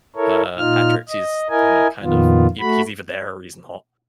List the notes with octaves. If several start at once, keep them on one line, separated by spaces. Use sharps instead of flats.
E4 A4 A#4 C#5
A#2 D#4 F4 F6
D#5
E4 A#4 D#5 G#5
F2 A#2 D#3 B3 F4
A3 F#4 B5